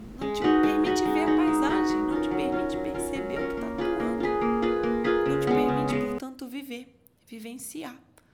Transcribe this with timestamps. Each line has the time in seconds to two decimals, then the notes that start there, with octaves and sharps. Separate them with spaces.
0.21 G#3
0.42 D#4 F#4 B4
0.63 G#3
0.85 D#4 F#4 B4
1.05 G#3
1.26 D#4 F#4 B4
1.47 G#3
1.69 D#4 F#4 B4
1.89 F#3
2.11 C#4 F4 A#4
2.31 F#3
2.52 C#4 F4 A#4
2.74 F#3
2.94 C#4 F4 A#4
3.15 F#3
3.36 C#4 F4 A#4
3.57 A#3
3.78 F4 G#4 B4
4.00 A#3
4.20 F4 G#4 B4
4.41 A#3
4.62 F4 G#4 B4
4.83 A#3
5.04 F4 G#4 B4
5.26 C#3
5.47 G#3 B3
5.68 C#3
5.89 G#3 B3